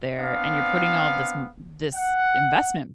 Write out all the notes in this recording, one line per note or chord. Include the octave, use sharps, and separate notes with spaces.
B3 C4 D4 F5
F#5